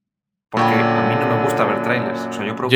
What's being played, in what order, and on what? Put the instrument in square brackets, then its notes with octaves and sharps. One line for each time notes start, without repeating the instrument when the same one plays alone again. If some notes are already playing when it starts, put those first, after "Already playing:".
[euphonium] F#2 [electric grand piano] A#2 [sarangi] D3 [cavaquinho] C#5 G5 B5